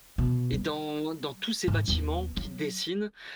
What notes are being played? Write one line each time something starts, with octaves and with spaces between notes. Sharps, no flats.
B2
G3
G#2
D#1 B3
F#3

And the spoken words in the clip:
Et dans, dans tous ces bâtiments qui dessinent,